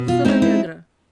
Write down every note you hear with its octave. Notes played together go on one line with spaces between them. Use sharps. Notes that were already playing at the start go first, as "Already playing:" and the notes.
Already playing: B2
F4
G#3 C4 D#4 E4
E4